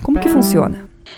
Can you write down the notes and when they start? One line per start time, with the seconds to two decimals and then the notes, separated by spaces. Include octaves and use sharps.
0.16 F#3
0.21 G#3
0.26 E4
0.31 F#3
0.36 G3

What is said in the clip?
Como que funciona?